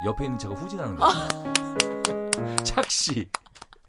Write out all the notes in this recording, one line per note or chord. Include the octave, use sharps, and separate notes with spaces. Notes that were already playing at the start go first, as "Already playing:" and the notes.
Already playing: G#5
C#4
C#4
C#4
D#3
C#4
G#3 B4
G#3
A#2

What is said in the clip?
옆에 있는 차가 후진하는 거야. 착시.